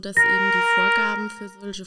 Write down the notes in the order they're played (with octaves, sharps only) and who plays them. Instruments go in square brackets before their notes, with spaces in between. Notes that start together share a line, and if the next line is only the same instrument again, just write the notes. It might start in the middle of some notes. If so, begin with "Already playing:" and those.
[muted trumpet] A#4 [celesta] A#6